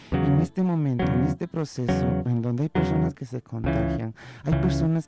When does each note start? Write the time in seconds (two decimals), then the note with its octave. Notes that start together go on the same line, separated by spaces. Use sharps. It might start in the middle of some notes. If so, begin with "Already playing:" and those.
0.12 E2 C#3 F#3
0.99 E2 C#3 F#3
1.89 E2 C#3 F#3
2.75 E2 C#3 F#3
3.64 C#2 C#3 E3
4.52 C#2 C#3 E3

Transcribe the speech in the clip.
en este momento, en este proceso, en donde hay personas que se contagian, hay personas